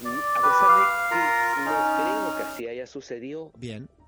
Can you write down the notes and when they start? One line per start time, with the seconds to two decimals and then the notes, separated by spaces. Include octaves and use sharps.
0.05 D5
0.43 G4 B4
0.68 F5
1.11 F4 A#4 A#5
1.66 C#4 D#4